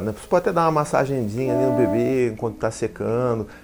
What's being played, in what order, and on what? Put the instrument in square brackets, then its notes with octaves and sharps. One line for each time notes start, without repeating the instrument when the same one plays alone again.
[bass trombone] D4 [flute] E5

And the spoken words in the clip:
Né, você pode até dar uma massagenzinha ali no bebê enquanto está secando,